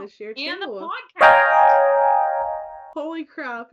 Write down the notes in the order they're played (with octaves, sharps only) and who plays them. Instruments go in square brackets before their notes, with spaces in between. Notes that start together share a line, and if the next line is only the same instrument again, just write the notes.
[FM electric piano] C#5 D#5 F5 G5 G#5 A#5